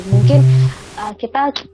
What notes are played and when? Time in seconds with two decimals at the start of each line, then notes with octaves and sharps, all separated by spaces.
0.12 B2
0.23 B2
0.33 C3